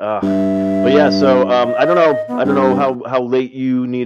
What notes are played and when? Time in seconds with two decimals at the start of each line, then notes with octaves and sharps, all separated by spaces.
0.23 G2 E5
1.62 D#5
2.28 B3
2.45 G2 C4